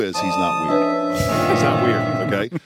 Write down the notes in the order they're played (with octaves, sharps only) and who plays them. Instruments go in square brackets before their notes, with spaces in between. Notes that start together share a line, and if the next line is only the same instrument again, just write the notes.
[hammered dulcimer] F3 D5 D#5 [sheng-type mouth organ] A5 D#6
[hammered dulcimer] C#4 D#5 [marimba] D4 B4 C#5 [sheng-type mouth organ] E5
[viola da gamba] G2 A#2 D#3 [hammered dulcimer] C#4